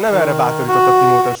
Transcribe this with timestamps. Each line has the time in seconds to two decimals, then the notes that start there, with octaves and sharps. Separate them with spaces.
0.11 D#3
0.68 F#4